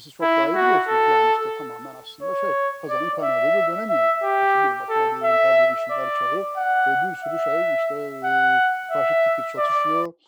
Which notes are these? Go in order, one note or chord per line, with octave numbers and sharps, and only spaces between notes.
E4
F#4
A4
C#5
D5
E5
E5
G4
A4
E5
D5
F#5
E5
F#5
E5
D5